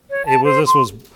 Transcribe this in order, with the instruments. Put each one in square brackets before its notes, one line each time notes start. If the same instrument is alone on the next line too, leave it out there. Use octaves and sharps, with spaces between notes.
[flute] C#5
A5
C5
C6